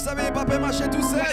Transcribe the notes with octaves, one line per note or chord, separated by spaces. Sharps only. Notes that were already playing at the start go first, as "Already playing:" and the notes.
Already playing: C#3 E5
G#3 C4 E4 D#5 F#5
C#3 C#5 E5
G#3 C4 E4
C6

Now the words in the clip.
savait pas paie marcher tout seul. Well,